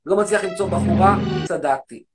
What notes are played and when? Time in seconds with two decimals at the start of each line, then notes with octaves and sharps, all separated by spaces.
0.19 E5
0.59 F#2 C3 G#3
1.13 D#2 F#4 G4 F#5 F#6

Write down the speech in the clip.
לא מצליח למצוא בחורה, צדקתי.